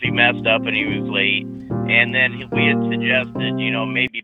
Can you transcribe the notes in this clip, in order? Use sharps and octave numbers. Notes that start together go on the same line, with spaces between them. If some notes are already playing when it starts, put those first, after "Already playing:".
A#2 G3 D4
C4
D4
A#2 G3 C4
A#2 G3
A#2 G3 A#3
C3 G3 C4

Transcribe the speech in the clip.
he messed up and he was late. And then he, we had suggested, you know, maybe